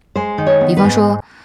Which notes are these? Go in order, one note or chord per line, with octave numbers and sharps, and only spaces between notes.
G#3 C5
D#3
C#5
B3
B4
G#2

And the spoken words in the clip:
比方说，